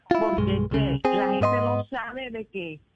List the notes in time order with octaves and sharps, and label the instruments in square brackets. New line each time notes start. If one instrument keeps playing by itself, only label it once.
[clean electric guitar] E4 F4
B1 G2 G#3
C2 C#3
C4 G#4
G#2 B3 D#5 E5 C6